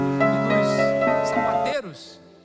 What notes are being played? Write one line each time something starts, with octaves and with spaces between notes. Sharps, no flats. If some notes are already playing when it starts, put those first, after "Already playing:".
Already playing: C#3 F#3
G#3 E5
G#3 D#5
C#4 E5
E5
A3 D#5
A3 F5
E5
F5